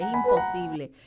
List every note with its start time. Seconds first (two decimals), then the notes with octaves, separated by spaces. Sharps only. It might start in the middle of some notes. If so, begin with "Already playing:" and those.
Already playing: F#5 A#5
0.14 G#5 B5
0.26 B4 B5
0.37 F#5 A#5